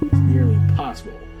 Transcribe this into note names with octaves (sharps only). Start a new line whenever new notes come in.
D4
G2 D3 C#4